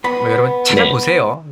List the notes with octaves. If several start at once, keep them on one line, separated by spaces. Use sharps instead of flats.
B3 B5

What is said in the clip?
뭐 여러분 찾아보세요.